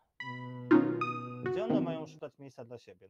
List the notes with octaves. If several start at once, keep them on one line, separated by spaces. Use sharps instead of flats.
B5
D#3 F#3 B3 C#4 D#4 F4
D#6
G1 F#4
C3 D#3 B3